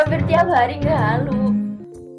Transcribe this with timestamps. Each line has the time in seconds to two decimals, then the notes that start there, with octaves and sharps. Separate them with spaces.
0.06 A2 C3 F3
0.19 F#2
0.81 A#1 A2 D3 F3
1.32 G#3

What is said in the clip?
hampir tiap hari nggak halu